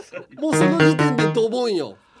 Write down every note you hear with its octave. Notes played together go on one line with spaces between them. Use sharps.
D#3
F#3
D#3
D3
D#3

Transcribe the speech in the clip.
もうその時点でドボンよ。